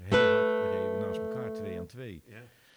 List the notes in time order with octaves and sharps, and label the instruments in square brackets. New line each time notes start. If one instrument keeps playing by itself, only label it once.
[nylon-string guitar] A3 A4 B4